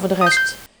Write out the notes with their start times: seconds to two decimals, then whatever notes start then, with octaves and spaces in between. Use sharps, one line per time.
0.21 D#6
0.26 G6
0.32 C7
0.37 G6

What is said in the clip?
voor de rest